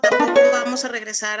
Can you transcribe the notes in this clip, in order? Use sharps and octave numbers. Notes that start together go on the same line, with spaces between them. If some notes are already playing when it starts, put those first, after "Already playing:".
D#5
B4
D4
F4
C#5